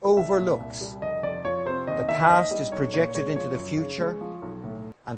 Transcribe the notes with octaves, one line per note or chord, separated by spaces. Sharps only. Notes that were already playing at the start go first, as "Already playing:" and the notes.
C2 E5
A#2
C2
G3
F1 D#5
F2 D5
F3 C#5
C3 C5
D#2 D#5
D#3 E5
D#2 D#5
G3 D#5
B1 C#5
A#2 C#5
G#3 C#5
F3 C#5
F#2
C#3
G#3
F3
B1
A2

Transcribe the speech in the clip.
overlooks. The past is projected into the future, and